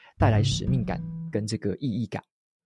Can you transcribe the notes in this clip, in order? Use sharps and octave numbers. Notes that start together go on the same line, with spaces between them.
G#2
C#3
E3
F#3
E3